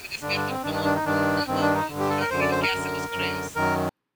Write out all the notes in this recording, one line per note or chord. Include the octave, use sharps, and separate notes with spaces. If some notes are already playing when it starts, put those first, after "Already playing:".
G2 D3 D4
D4
C4
G2 D#3 D4
D4
D4
D#4
G2 D#3 D4
G2 D#3 C4
D4
D#4
G2 D3
G4
A4
A#4
F#2 D3 C5
D5
C5
A#4
F#2 D3
F#2 D3
F#2 D#3 A#4